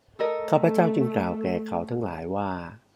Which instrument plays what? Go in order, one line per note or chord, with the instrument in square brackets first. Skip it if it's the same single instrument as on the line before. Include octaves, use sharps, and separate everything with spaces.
[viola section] A3 [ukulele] A4 A#4 D#5